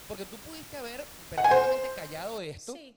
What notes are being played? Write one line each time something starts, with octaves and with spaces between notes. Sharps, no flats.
F#5
G#5
C5